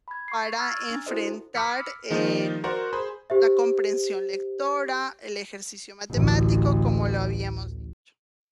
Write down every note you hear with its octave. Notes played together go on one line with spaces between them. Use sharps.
B5 G#6
C#6 C7
A#5 C#6 E6 F6 G#6 A6
D4
E4 F#4 A4 C5 D#5
B5 D6 E6 F6 B6 C#7
D#3 F3 A#3 D#4
F#4 A#4 C5 D5 F#5 A#5
G#4 C5 B5
G4 C5 E5
A1 D2